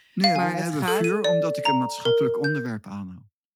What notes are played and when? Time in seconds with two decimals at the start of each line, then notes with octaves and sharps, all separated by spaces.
0.24 F5
0.36 G#5
0.88 A4
1.04 D#7
1.24 D5
1.65 A#5
2.05 A#4
2.44 G6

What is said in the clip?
Nu hebben, maar we hebben gaat... vuur omdat ik een maatschappelijk onderwerp aanhoud.